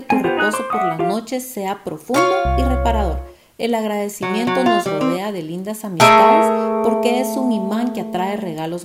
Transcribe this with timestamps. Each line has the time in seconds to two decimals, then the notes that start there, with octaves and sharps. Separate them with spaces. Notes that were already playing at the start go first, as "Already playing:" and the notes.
0.10 C4 G#5
0.24 B3 F4 G4 C5
0.37 D#4 G#4 F#6
0.53 C5 C6 D6
0.70 E5 F#5 D6 D#6
0.99 F4 G4 F5
2.14 F4 C#5 F5
2.45 C2
4.22 F#3
4.47 F#3
4.66 F4
4.86 G3
5.01 C4
6.00 A3 G#4 A#4 E5